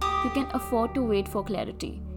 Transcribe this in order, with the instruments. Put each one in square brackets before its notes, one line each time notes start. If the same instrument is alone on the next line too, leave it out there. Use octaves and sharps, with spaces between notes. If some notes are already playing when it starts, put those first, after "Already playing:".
[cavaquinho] G4 D6 D#6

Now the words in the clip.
You can afford to wait for clarity.